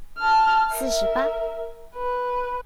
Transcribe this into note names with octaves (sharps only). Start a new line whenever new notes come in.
A5 F6
A#4 E5
B4